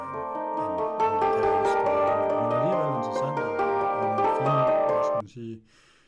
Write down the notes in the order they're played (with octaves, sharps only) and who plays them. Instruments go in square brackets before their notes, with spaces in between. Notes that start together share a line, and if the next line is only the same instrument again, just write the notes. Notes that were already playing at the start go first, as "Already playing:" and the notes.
Already playing: [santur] C4 A#4 C5 D5
A3
D#4
D#4
A3
A3 A4
A3 G4
D#4 G4
G3 A#4
D4 D5
G3 D#5
D4 D5
G3 D#5
D4 C5
A#3
G3 C5
D#4 A#4
A#3 G4
G3
G3
G4
D#4 A4
A3 D#5
D#4 D5
A3 C5